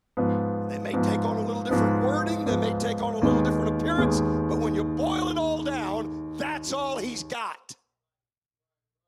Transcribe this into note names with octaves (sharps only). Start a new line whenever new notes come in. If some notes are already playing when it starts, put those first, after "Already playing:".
G#2 F3 B3
G#2 F3 B3
G#2 F3 B3
G#2 F3 B3
D#2 D#3 G#3 B3
D#2 D#3 G#3 B3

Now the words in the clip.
They may take on a little different wording, they may take on a little different appearance, but when you boil it all down, that's all he's got.